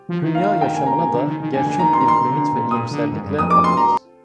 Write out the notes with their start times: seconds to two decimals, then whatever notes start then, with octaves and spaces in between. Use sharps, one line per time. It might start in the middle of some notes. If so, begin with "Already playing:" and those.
0.09 F3
0.22 D#3
0.35 F5
0.49 F5
0.61 G5
0.75 G#5
0.86 A#5
0.99 G#5
1.14 D3
1.27 D#3
1.40 D#3
1.53 D3 G#5
1.66 D3 G#5
1.79 D#3 A#5
1.93 C6
2.01 A#5
2.08 C6
2.21 C3
2.33 D3
2.52 A#2
2.71 A#2 D#6
2.91 D3
3.11 G#2
3.24 G2
3.37 F2 D#6
3.50 D6
3.64 C6
3.77 A#5